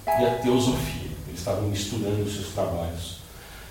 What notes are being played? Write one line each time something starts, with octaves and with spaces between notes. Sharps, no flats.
E5 G#5 A#5